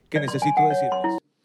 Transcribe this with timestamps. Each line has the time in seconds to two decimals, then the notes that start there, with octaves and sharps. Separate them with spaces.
0.16 D5
0.28 C6
0.42 G#5
0.57 F#5
0.70 C#5
0.92 C6
1.04 E4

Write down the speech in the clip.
que necesito decirles.